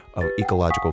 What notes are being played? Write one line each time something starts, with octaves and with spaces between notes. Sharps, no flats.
G4 B4 A6
F#5 G5
F5 F#5 G#5 C#6 D#6 B6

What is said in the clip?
of ecological